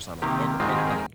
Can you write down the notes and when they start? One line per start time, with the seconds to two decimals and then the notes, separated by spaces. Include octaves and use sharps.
0.22 C3 D#3 A#3 G4
0.60 G#2 D#3 G#3 C4 F4
0.69 G4
0.78 G#4
0.87 A#4